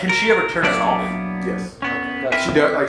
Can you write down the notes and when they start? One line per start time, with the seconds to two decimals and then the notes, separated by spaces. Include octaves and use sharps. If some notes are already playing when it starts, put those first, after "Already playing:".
0.09 A#4
0.63 F#3 A#3 B3 D4 E4 D5
1.82 B3 C#4
2.32 C4 E4 A#4 B4 E5 G#5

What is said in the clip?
can she ever turn it off? yes. Okay. That's She does like